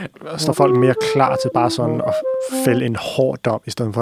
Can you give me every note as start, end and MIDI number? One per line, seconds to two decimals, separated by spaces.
0.38 0.53 51
0.57 0.91 66
0.96 1.18 69
1.26 1.52 72
1.53 1.76 64
1.79 1.98 51
2.01 2.20 75
2.23 2.49 72
2.50 2.80 60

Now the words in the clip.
står folk mere klar til bare sådan at fælde en hård dom, i stedet for